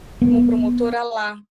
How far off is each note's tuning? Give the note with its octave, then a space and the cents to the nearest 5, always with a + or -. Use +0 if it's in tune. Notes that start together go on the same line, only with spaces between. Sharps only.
B3 -25